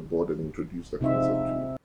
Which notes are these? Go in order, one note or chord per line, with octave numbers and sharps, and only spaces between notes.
C3 F3 G#3 C4 D#4 E5